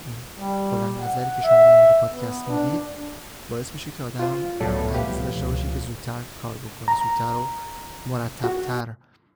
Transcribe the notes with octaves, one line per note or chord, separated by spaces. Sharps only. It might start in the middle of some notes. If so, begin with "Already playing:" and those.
G3
F#5
E5
B3
D4
F4 C5
F1 C#2 A2 F#3 B3 A4 D5
C2 F3 G4 B4 F5
C#2 B2 F3
A#5
F#4